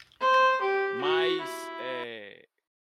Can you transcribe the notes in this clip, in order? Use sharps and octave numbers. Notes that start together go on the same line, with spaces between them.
C5
G4
F#4
E4